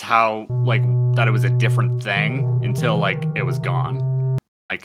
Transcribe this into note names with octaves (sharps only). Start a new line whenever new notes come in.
B2
D#3
C3
B2
C3
D#3
E3
D#3
C3
C3
C3